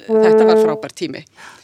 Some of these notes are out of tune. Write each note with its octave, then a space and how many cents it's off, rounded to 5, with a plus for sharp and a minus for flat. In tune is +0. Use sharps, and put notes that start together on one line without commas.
A3 -10